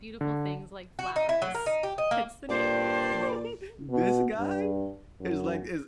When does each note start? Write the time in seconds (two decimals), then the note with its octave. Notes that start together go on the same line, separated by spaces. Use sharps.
0.21 D3
0.99 F#4
1.16 D#4
1.29 E4
1.42 F#3
1.55 A#4
1.66 D#4
1.83 G4
1.98 D#5
2.11 A#3
2.50 G2 A#2 C5 D5
3.90 B2
4.37 G2
5.21 F#2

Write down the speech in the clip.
beautiful things like flowers. Hence the name. Bro, this guy is like is,